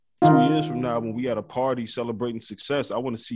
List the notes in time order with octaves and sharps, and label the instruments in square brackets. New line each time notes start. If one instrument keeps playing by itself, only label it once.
[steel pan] D#3 D#4 F4